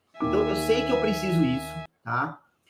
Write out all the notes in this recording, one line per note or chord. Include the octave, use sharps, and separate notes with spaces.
D#2 D#3 E5 G#5 D6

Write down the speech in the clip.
Então, eu sei que eu preciso isso, tá?